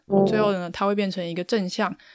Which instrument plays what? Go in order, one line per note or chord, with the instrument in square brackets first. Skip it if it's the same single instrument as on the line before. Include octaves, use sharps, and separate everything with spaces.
[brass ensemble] D2 D3 F3 A3 [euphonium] G3